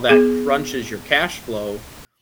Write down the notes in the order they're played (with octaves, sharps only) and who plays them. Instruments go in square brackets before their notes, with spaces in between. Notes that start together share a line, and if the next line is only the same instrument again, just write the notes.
[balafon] B3 G#4